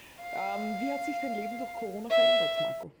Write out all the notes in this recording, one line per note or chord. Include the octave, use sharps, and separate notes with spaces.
F5
E5